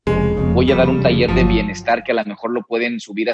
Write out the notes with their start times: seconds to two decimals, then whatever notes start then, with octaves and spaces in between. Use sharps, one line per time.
0.07 F1 F2 C#3 G#3
0.37 F1 F2 C#3
0.68 F1 F2 C#3 G3
0.98 F1 F2 C#3
1.28 G1 D3 F3 F#3